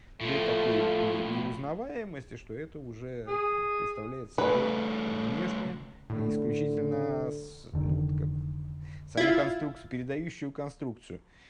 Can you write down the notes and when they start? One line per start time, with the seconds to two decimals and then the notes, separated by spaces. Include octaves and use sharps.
0.21 A2 F3 A3 F4
3.28 G#4
4.38 C#3 A3 B4
6.10 A2 D3
7.73 F1 D3 D#3
9.17 E4 F4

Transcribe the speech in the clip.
до такой не, неузнаваемости, что это уже представляет собой внешне исключительно ну, как бы, саму конструкцию, передающую конструкцию.